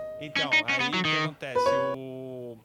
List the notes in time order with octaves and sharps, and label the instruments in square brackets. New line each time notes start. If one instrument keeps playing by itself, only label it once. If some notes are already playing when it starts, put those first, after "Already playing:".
Already playing: [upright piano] D#5
[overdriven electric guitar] C#4
D#4
C#4
B3
F#3
D#3
[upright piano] B4
C#5